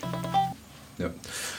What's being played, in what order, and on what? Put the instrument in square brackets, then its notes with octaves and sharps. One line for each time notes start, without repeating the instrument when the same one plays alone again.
[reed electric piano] D2 C3 F3 [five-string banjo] E4
[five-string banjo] E4
E4
G4